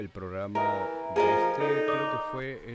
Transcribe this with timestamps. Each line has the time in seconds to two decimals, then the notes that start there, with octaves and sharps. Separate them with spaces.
0.55 E3 A#4
1.16 F3 G#4 A#4 D#5
1.60 D#4 A4 D5
1.88 D5 D6 D#6